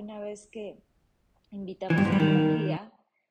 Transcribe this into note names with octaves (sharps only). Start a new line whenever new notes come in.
E3
G2
G#2
G3
D#3